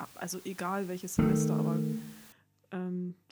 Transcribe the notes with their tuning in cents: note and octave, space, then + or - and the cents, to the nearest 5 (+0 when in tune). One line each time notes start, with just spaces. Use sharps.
D#3 +0 A3 +0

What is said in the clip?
Also egal welches Semester, aber ähm,